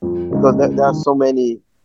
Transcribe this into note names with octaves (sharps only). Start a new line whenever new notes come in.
F2
C#3 G#3 D#4
C#2
D#3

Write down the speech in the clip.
because there, there, are so many